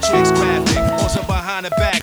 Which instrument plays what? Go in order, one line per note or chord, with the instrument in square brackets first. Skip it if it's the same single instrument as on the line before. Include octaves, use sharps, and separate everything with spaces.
[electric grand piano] E5
A2 E3 F#4 F#5
E5
E5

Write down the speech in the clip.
tricks graphic. Some behind the back